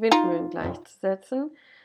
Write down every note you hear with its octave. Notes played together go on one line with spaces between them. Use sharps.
D#4 F4 A#5